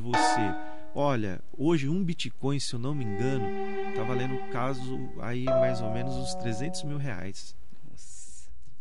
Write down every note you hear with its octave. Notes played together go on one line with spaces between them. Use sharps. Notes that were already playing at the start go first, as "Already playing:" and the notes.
D#4 F#5 A5
G#3 G4
F#3 E5